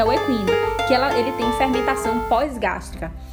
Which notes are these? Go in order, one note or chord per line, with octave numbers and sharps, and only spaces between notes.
A4
G#4 D5
G#4 A#4
A4
F5
F4 A4
A4 D5
G#4 A#4
A4 F5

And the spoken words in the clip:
é o equino, que ela, ele tem fermentação pós-gástrica